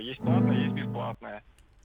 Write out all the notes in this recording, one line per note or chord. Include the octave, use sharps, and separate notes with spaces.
A#2 D3 G3 A3 B3